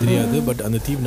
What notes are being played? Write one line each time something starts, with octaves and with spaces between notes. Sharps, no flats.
A#2
F#3
C#4
A#3